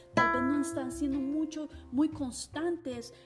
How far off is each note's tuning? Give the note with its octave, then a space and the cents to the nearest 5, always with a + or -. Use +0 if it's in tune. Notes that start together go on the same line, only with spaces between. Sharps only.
E4 +20